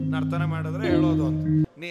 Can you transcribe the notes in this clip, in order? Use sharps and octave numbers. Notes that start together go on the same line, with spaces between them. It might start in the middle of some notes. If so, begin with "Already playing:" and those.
Already playing: G2 D#3 C4
G2 D#3
F4
F2 D#3 D#4
D#3